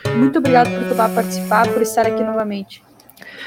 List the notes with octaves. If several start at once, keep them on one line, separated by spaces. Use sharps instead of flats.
C#3
E3
F#3
A3
A3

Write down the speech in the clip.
Muito obrigado por topar participar, por estar aqui novamente.